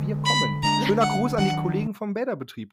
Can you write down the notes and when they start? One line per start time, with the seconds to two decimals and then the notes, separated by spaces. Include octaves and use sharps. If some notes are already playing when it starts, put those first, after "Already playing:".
Already playing: D3 G#3 B3
0.25 B5
0.63 D3 G#3 D4 A#5
1.01 F#5
1.38 D#3 F#3 D4 F#5